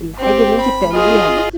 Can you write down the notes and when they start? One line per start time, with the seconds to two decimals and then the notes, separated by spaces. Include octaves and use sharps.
0.19 C4 G4
0.61 B5
0.93 F4 G#4 D#5